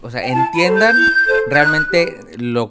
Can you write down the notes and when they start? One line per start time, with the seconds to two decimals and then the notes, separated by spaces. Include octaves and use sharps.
0.23 G5
0.32 E4 A5
0.53 B5
0.64 A4 C5
0.75 G6
0.96 E4
1.27 A4 C5
1.53 G6
1.59 D#4 F#6
1.91 G4 B4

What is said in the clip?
o sea, entiendan realmente lo